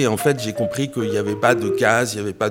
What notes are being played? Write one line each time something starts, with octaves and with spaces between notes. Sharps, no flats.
F5
D#5
D5
A#4
G#4
D#4
F4
G4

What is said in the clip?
Et en fait, j'ai compris qu'il n'y avait pas de cases, il n'y avait pas